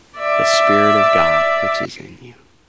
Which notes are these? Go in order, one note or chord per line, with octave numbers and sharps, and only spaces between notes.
D5 E5